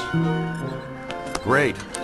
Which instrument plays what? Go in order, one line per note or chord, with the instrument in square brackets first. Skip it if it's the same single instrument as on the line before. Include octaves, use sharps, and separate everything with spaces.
[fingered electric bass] E3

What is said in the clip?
Great.